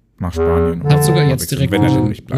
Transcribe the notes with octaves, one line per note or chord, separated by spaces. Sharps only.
E2
D3
G#2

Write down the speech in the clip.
nach Spanien oder Hat sogar jetzt direkt, wenn wurde, er.